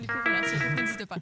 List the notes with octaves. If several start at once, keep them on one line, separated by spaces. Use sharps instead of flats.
A#3
E4
A#4
E4
E4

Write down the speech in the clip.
du coup, voilà, ce groupe n'existe pas.